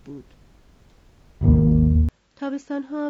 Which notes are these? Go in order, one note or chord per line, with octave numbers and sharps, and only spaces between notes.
D#1 G#1 D#2 A#3